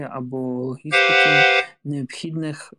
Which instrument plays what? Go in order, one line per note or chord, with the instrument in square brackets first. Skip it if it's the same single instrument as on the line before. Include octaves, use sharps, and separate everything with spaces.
[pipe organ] G4 B4 C5 F5 F#5